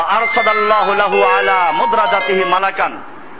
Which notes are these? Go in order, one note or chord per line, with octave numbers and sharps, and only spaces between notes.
C7
A6
E6
F#6
G#5
B4
G#6
C#7
A#5
F5
C#5
C#6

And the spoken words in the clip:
আলা মুদ্রাজাতিহি মালাকান।